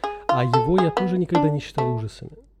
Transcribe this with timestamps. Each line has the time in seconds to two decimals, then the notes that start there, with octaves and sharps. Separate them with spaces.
0.04 G#4
0.29 F4
0.53 A4
0.78 G#4
0.97 B3
1.35 D4
1.78 A3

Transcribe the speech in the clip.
А его я тоже никогда не считал ужасами.